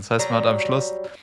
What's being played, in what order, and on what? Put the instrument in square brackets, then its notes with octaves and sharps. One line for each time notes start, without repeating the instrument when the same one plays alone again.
[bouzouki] F#3 G3 A#5